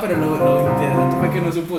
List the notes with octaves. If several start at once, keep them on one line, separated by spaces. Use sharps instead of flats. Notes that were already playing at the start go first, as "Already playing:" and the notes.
C2
C3 F3 C4 F4
C2
C3 F3 C4 F4
D2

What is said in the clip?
pero lo, lo interesante fue que no supo